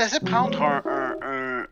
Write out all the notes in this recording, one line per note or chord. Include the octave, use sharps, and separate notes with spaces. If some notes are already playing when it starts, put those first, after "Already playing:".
C3 F3 F#3 F#4
E3 G#3 A3 B3 C5 C#5
E4 F#4 G4 D#5